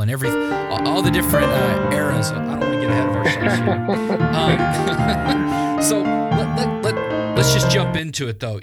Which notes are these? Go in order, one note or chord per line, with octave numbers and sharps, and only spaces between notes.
D4 A#4
D3 G4
D3 G4
D2
D2 D5
C5
G3
G2
D#3
A#3
D3 C5
G2
G2
A#2 F4
F4
A3
D#2 F4
G4
D#2
F4
D#3
G4
D2 F5
D3 G5
D3 F5
D3 D#5
A3 F5
D#2 G5
A3
A2
C5
D#4
C2 A#4
F3 C5